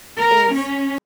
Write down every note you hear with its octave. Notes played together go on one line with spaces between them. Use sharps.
A#4
C#4